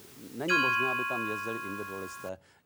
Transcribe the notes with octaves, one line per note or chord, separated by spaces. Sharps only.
C6 C#6 F6 G#6 D#7 F#7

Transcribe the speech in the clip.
není možné, aby tam jezdili individualisté.